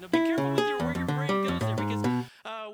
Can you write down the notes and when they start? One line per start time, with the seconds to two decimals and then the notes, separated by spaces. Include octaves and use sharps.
0.13 E4
0.38 C#3
0.58 G#4
0.80 E2
0.95 F2
1.08 D3
1.29 G3
1.48 F2
1.61 A2
1.78 G#2
2.04 B2